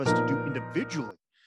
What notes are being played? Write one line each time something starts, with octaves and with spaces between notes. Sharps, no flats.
A#2 F3 B3 D#4 A#4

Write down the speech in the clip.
us to do individually